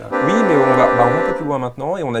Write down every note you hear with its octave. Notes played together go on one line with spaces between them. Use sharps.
A#3 C4 D4 G4 B4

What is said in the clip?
Hein. Oui, mais on va, bah, on va un peu plus loin maintenant, et on a,